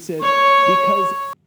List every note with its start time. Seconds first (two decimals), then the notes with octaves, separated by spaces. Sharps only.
0.23 C#5